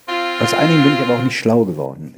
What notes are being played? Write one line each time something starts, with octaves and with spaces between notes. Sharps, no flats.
C4 F4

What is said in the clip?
Aus einigen bin ich aber auch nicht schlau geworden.